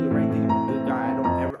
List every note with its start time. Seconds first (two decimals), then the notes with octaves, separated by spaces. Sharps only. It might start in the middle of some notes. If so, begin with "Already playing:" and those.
Already playing: E3 C4
0.11 A2
0.30 A2
0.48 A2 A#5
0.68 C4
0.86 C4
1.06 C4
1.24 F2 A#5